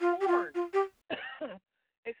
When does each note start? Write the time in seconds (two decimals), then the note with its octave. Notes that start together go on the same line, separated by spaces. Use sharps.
0.01 F4
0.21 G4
0.28 F4
0.55 F4
0.73 G4